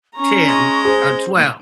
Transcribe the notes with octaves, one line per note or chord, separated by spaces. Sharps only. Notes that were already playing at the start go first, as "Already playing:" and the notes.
C#4 A#5 C#6
G#3
G#4 C5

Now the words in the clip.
ten or twelve.